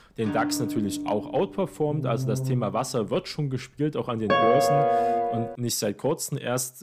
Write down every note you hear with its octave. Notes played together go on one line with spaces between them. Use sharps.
G2 D3 D#4
C3
A#2 B3 C#5 F5